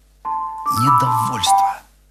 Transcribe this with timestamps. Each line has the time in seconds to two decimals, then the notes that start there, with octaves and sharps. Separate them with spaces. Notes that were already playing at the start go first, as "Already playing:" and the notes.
0.25 A5 C6
0.66 D6
0.77 E6
0.87 B5 D6
1.06 A5 C6
1.47 G5 B5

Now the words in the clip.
Недовольство.